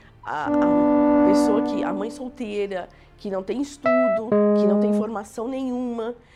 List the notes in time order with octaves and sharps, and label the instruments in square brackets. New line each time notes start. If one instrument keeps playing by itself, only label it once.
[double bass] B3 D4
[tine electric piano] E5
G#3